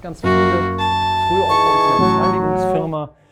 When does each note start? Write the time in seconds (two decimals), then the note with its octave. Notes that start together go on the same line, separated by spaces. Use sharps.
0.23 F#2 A#3 F#4
0.79 A5
1.49 E3 D#4 G#4 C#6
1.99 A1 F#3